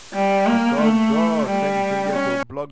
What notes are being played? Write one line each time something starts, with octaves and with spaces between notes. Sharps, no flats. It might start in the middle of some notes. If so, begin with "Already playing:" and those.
G3
A#3
A3
G3
C#4